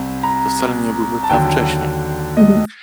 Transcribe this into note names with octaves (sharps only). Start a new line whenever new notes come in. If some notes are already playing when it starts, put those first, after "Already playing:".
Already playing: C2 C3
A#5
A5
D#2 D3 F#3 G5
D#5